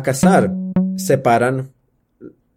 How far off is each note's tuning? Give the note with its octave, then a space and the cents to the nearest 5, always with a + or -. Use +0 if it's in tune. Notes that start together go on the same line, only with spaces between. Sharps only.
F#3 +15
F#3 +35